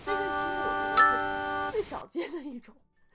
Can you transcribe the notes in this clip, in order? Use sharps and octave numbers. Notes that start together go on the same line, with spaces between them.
D4 G4
E6 A6